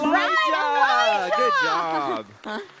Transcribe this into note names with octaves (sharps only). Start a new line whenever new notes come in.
D4
C6
G#5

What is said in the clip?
right, Elijah. Good job.